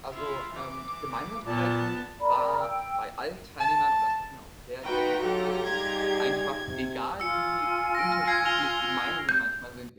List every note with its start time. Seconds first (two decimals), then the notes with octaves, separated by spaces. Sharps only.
0.12 E4 F4
0.54 E3 D6
1.45 A#2 B3 A5
2.20 A#4 D5 A#5 B5
2.60 G5 E6
3.60 A5
4.83 D#4 F4 F#4 B4 G5 A#5
5.23 F#3 G4 A4
5.65 G3 D#4 G4 G#4 G#6
6.65 C3
7.20 F4 G#5 E6 C#7
7.95 A#6 D7
8.28 G#6 A#6 C7
8.45 F6 F7 G7
9.29 G6